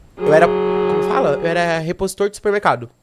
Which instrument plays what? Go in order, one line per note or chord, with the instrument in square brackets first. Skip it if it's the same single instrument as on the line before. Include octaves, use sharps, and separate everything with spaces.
[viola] F#3 G#4